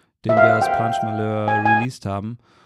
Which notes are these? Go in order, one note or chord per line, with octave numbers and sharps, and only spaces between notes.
E5
F5
F#5
G5
G#5
G#5